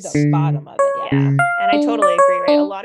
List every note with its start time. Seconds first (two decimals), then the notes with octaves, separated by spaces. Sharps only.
0.15 D3
0.79 C#5
1.12 C#3
1.39 F5
1.73 D4
2.02 D5
2.18 C#5
2.48 D4